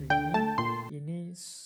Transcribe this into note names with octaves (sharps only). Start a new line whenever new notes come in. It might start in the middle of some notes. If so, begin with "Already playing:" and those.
Already playing: D2
D3 G5
A3 A5
A#2 C6